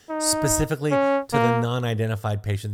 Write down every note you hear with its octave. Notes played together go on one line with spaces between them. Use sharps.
D#4
C#4
A#3